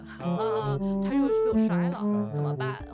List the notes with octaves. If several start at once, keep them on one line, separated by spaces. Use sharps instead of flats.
F3
A4
C#3
G3
C#4
A4
A3
F3
G#3
D3
C3